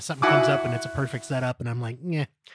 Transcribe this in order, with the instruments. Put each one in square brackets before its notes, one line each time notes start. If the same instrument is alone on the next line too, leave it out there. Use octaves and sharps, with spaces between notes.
[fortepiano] E4 F#4 G#5 D6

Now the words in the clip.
something comes up and it's a perfect setup and I'm like, yeah.